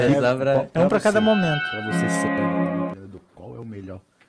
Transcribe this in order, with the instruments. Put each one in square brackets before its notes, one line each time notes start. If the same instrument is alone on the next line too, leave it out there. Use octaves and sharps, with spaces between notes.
[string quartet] F#5 E6 G6
[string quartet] F3 G#3 [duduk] C#4